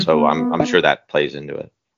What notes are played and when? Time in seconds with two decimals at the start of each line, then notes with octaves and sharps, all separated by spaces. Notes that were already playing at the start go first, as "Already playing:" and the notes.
0.11 A#3
0.33 B3